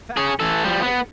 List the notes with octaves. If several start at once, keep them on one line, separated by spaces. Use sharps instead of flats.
C#4 G#4
E3 A4
F3 G3
B3